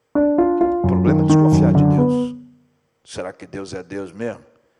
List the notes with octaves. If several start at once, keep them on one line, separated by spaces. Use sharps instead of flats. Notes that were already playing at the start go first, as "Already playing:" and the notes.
D4
F4
F4
F#2
D#3
D#3
F#2
D3
B3